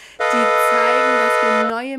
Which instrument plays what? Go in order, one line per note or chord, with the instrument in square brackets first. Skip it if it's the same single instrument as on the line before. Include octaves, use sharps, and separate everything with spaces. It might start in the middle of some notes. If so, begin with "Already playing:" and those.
[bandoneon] A4 B4 D#5 F5